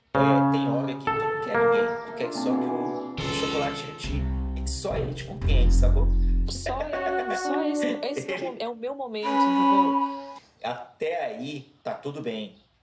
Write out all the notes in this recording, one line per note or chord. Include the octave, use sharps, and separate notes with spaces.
C#3
A4
A#3
A4 E5
D4 F4
A#3 C4
B2 E3 G#4
C#2 C3 D#3 F3 D4 A4 C6
C2
C3 D#3
F1 F2
F#4
D4
C#4 B5